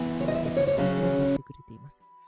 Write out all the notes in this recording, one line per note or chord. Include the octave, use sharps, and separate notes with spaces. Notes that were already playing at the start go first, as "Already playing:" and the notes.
Already playing: E3 B3
C#5
D#5
E5
D#5
C#5
C#5
C#3 F#3 C#4 G#4